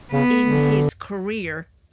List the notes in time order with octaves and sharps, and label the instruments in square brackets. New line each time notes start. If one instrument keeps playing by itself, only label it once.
[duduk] C#3 [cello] B3
[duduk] D3